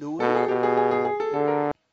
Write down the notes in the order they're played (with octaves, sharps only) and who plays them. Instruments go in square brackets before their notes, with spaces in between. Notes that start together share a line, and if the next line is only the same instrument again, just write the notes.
[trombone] B2 [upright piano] A4
[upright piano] G#4
[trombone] B2 [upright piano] G4
[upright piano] G#4
G#4
G#4
G#4
A4
[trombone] D3 [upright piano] A4
[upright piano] A#4